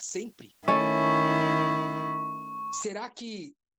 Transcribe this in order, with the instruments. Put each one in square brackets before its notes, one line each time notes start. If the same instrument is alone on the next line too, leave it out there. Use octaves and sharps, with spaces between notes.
[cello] D#3 E4 [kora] A3 C#4 [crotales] C#6